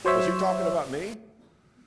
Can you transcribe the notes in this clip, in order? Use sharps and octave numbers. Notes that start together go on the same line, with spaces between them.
F#3 C5 C#5 E5 E6